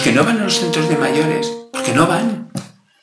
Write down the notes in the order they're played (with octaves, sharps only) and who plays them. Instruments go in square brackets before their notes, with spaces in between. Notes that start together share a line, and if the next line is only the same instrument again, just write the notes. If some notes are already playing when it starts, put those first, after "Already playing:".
Already playing: [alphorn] C4
A#3
C4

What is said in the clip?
que no van a los centros de mayores, porque no van.